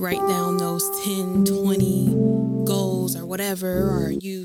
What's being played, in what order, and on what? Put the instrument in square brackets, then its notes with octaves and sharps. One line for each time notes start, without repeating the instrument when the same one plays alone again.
[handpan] G4
G3
C3
A3
[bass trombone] C#2